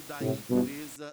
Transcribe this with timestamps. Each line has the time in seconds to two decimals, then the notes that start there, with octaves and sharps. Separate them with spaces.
0.20 A2 C3
0.50 G2 B2